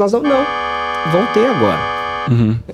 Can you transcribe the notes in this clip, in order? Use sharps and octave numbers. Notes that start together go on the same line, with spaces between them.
B3 G#4 D5 C#6 G6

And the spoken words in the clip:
Nós não. Não vão ter agora. Uhum.